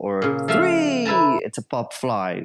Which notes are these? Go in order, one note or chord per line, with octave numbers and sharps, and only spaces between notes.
A#2 C#3
F3 A3 E5 F5
E4 A4 B4 A5 A#5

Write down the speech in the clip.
or three, it's a pop fly.